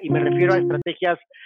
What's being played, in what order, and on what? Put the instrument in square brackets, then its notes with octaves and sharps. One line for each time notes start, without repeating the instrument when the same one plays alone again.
[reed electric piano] C#3 F4